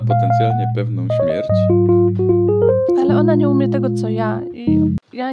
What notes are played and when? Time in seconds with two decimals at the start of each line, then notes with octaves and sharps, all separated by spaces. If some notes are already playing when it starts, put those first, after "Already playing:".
Already playing: A#2 G#3
0.11 F5
0.30 F5
0.50 F#5
1.10 D#5
1.20 C#5
1.30 D#5
1.49 G#2 F#3 D#5
1.70 F4
1.89 F4
2.19 F#4
2.29 F4
2.49 G#4
2.62 A#4
2.69 C5
2.89 F4
3.08 A#2 G#3
4.67 F#2 C#3 F3 G#3 D#4